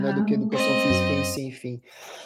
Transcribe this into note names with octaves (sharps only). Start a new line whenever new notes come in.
G#3 A3
C4 D#5
F#2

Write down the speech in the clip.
né, do que educação física em si, enfim.